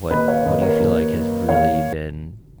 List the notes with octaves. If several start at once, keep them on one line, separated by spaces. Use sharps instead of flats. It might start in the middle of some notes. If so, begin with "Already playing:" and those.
D#2 B4 D#5
C#5 F5
D#2 B4 D#5
A#4 C#5
D#2
A#3
D#2 C#5 F5